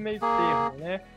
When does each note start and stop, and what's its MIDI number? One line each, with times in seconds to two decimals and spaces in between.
0.22 0.67 58
0.22 0.67 68